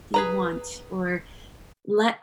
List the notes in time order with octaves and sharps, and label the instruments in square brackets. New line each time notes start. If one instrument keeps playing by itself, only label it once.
[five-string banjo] G#4 B4 A#5